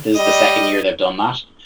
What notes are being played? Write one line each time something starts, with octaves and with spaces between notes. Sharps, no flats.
G3 D#5